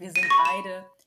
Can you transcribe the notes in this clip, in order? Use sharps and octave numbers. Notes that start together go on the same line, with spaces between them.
D#7
A#6
C#6
B5
E7